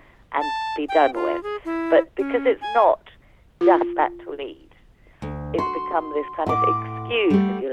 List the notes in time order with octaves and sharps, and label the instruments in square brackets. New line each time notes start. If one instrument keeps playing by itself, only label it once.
[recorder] A5
G5
F4
G#4
E4
C#4
G#5
[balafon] F4
[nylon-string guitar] D2
[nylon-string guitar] F#4 [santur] C6
[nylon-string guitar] A2 [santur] F#5 D6
[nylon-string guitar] G3 A3